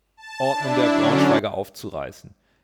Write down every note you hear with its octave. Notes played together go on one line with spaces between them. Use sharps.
A5
D4 E4
D3 F#3 C#4 D4